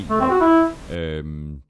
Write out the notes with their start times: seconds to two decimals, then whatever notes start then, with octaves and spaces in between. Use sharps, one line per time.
0.10 A3
0.20 C4
0.30 F#4
0.41 E4